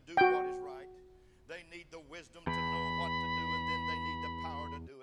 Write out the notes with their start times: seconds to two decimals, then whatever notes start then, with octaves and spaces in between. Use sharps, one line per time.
0.17 F#4 G5
2.47 E2 B5